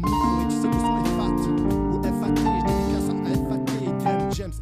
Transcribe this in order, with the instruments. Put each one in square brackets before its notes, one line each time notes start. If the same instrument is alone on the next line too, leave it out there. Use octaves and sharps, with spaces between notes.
[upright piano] D3 C6
A#5
A#3 C6
D3
A#3
D3 A#5
F3
D3
D3
G3
D3
A#3
D3
D3 A5
G3
D3
D3
C3
C3
C3
G3
G3 G5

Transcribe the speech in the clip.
micro et tu sais que le son est fat ou FAT, je dédicace à FAT, Dem, James,